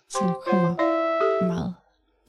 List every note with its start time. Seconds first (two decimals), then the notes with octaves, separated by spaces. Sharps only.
0.15 G4 C5 C6 D6
0.46 F4 C5 C#5 F#5
0.79 E4 D5 E5 F5
1.21 G4 A4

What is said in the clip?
sådan kommer meget